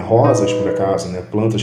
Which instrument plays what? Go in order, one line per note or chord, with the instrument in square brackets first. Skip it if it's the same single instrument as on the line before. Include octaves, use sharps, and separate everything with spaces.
[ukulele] D#4 [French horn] B4